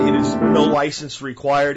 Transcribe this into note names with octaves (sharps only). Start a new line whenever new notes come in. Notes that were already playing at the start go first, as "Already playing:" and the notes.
Already playing: C3 E3 A3 D4 G4
C3
E3 A3 D4 G4